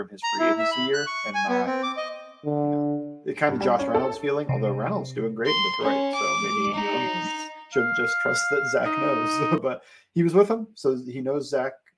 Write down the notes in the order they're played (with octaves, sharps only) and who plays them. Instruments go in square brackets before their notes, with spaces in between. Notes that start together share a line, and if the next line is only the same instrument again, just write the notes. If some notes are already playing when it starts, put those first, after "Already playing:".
[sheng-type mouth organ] A#5
E4
E5
B5
F#6
C#6
G#5
B3
C4
D6
D#5
[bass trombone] D3
[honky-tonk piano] G2
G3
C#4
A4
[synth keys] C3
[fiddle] C6
C#4
D6
D#4
[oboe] F5
[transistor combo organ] D#4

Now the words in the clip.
him his free agency year and not, you know, it kind of Josh Reynolds feeling, although Reynolds doing great in Detroit. So maybe you know, should just trust that Zach knows. but he was with him, so he knows Zach